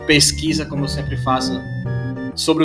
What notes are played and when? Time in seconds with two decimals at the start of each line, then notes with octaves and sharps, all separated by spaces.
0.12 D2
0.31 D2
0.51 F#3
0.69 D3
0.88 D2
1.08 B2
1.27 C4
1.46 F#3
1.65 B2
1.85 B2
2.04 C4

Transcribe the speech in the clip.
pesquisa, como eu sempre faço sobre